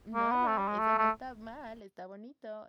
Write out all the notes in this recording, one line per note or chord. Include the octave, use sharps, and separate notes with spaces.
A#3
B3
A3
G3
G#3
A3
A3